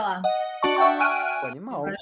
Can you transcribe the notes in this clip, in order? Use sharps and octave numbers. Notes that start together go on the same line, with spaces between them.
D#5 F#5
D4 F#4 D5 A5 C#6
E5 F#5 G5 C#6
G#5 F6 F#6 D7 D#7